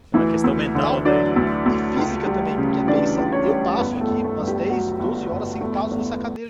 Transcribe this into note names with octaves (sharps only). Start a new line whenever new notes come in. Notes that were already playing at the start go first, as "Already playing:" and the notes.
D2 E3 E4
D2
D3
F#3 D4 D5
D2
D2
C#2
G3
C#3
E3 D4 D5
C#2
C#4 C#5
G3
G1 B3 B4
A3 A4
G1
A3 A4
G2
G3 G4
F#3 F#4
G1
G1
E2 A3
E2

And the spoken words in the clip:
Na questão mental, mental daí de... E física também, porque pensa, eu passo aqui umas 10, 12 horas sentados nessa cadeira